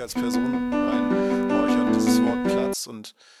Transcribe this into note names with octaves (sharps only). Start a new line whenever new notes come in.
B3
B3
B3
D4
B3
G3
B3
D4
B3
A2
B3
B3
G3